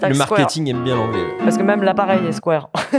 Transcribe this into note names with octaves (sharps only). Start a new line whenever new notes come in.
D#4
F2 C#4
G4 A4 A#4 C#5
F#4 A#4 C6
F3 G#3 A3 C#4 D#4 F4
A2 C3 G#3 E6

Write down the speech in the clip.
le marketing aime bien l'anglais. Parce que même l'appareil est square.